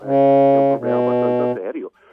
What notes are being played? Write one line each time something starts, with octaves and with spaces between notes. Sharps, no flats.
C#3
B2